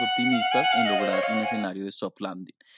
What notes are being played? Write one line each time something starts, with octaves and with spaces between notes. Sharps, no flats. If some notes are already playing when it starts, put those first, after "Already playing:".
Already playing: F#5
F5
F#5
G#5
F#5
F5
D#5
C5
C#5
F5
F#5
G#5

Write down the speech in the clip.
optimistas en lograr un escenario de soft landing,